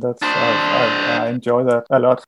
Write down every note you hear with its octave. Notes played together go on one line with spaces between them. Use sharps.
D4 C5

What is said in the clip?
that's I I, I enjoy that a lot.